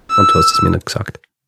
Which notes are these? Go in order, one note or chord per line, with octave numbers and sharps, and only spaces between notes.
E6